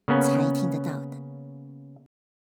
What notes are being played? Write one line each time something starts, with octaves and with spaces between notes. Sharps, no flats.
C#3 A#3 B3 C#4